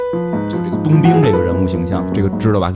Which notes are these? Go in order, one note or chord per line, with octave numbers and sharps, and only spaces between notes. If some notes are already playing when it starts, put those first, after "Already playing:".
Already playing: B4
F3
G#2
F3
G#2
F3
F#4
G#2 G#4
A4
F3 B4
F#2
F3
F#2
F#3
G#2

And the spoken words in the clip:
就是这个冬兵这个人物形象，这个知道吧？